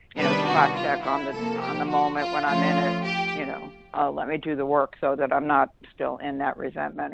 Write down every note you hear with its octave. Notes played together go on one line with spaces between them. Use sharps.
C3 D#3 G3 B3 D4 B4
F#4
F4
E4
C3 F3 A#3 A4
G4
F#4
F4
F3 A3 C#4 F4
G4